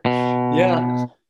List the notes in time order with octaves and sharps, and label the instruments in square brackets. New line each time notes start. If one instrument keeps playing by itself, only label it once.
[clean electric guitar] B2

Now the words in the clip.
yeah,